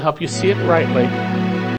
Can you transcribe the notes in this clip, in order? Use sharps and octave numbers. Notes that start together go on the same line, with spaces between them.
A2 F#3 B3 F#4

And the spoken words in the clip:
help you see it rightly